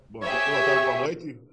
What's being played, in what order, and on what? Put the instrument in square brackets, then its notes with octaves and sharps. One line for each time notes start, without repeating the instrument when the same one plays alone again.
[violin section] G4 G#4 E5 [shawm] C#5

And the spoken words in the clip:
Bom dia, boa tarde, boa noite.